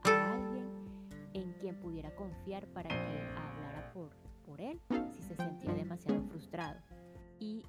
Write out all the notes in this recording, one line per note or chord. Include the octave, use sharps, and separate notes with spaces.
G3 A4
A#1 C4 C7 D#7 G7
B3 C#4 D#4 F#4 A4 F5
F3 G5
G2 F3
G#3 B3 C#4 G#4
G#5 G#6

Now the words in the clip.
a alguien en quien pudiera confiar para que hablara por, por él si se sentía demasiado frustrado. Y